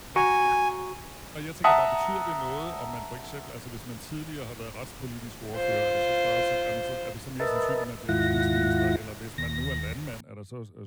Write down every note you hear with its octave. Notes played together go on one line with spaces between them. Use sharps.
F#4 G#5 A#5 C#6
E5 F#5 A5 A#5 D#6
F4 C5
A#4 B4 D#5 E5 A5
D#2 G#2 E4 F4 F#5 A#6
D#2 A#6